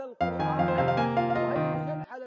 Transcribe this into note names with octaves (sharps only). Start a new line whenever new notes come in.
F2 F5
D#3 G#5
F2 F5
C5
C3 F5
F5
A#3 G#5
F4 F5
F5
F4 D#5
D#3
D#3